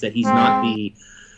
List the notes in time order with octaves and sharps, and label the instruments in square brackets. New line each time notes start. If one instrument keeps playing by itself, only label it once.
[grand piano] G#3 [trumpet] C4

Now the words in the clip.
that he's not the